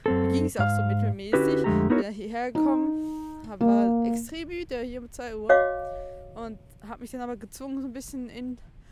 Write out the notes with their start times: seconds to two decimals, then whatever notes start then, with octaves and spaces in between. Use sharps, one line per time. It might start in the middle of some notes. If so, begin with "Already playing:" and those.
0.06 F#2 C4 A4
0.59 G#2 F5
1.33 D3 C#4 E4 F#4 G4 B4
1.64 F2 D3 G#3 A3 G4 A#5
1.90 B3 D#4 E4 F#4 A#4 C#5
2.55 D#4
3.61 A#3
5.49 F#4 C#5 D#5 F5 D6